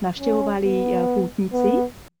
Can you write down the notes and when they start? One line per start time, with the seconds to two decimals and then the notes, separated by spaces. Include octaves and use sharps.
0.19 C#4
0.64 B3
1.53 B3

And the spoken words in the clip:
navštevovali e, pútnici